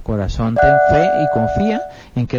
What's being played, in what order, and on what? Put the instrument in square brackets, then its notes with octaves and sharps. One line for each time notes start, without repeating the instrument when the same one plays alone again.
[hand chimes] D5 E5 F#5 F#6